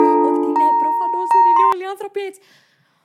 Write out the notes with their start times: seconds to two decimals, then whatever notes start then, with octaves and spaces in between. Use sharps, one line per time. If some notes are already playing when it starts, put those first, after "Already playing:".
Already playing: D4 F4 A4 A#5
0.56 A#5
1.31 A#5
1.56 C6